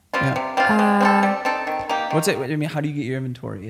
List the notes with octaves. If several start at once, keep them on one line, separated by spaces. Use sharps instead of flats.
G3 C4 F4
C3
G3 C4 F4
G3
C4 D#4 A4
G3
C4 D#4 A4
D#3
A#3 D#4 G4
D#3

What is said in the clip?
yeah. uh What's it? I mean, how do you get your inventory?